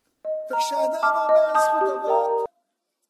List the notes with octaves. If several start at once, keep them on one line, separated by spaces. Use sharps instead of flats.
D#5
A#5 F6
D#5
A5 D6 F6
D#5
A5 D#6 G6
G4
A#4 D5 G5 A#5